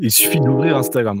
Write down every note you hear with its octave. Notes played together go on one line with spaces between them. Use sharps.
E3 D#4 F#4 G#4